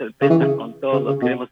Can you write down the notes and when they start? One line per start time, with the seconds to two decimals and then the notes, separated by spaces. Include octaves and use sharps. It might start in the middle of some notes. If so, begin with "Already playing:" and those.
0.22 C#3
0.30 E3
0.41 C#3
0.92 C#3
1.07 C#3
1.22 B2